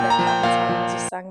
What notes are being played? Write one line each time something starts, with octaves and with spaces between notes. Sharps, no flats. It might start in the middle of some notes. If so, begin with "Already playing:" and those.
Already playing: A#2 G5
A#5
F3
G5
A#2 F5
F3